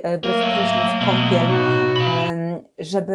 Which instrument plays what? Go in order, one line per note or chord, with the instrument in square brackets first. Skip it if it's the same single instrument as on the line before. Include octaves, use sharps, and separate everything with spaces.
[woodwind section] F#3 A3 A#3 [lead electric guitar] A#4
[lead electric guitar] C#5 E5
B2
[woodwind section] A2 D#4 F#4
[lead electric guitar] F5 B5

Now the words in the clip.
e, brać prysznic, kąpiel, żeby